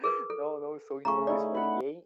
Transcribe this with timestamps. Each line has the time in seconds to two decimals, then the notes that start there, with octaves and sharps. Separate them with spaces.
0.04 G#4 A#4 B4
0.30 A4
1.05 C#3 A3 C#4 A#5 C#6
1.27 D#4 E4 D5
1.55 F#5 B5